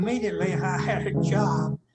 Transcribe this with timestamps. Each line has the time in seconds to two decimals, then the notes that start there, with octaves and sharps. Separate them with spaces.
0.03 D#2 G#4
0.40 C#3 E3 G#3
0.78 D#2
1.15 C#3 E3 G#3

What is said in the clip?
immediately I had a job